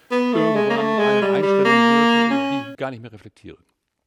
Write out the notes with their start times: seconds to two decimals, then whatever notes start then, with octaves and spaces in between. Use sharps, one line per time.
0.11 B3
0.33 A3
0.55 G#3
0.70 A#3
0.77 A3
0.99 G#3
1.21 G3
1.42 G3
1.65 A#3
2.30 C#4